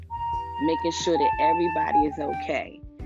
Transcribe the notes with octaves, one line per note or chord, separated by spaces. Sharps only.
A#5
G#5
A5
G#5
G5
G#5
G5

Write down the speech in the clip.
Making sure that everybody is okay.